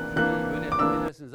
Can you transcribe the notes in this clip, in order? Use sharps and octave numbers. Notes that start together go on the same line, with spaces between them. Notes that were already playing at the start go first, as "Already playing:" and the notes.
Already playing: E3 A#3 D4 F#6
E3 A#3 D4 F#6
D6
E3 A#3 D4 E6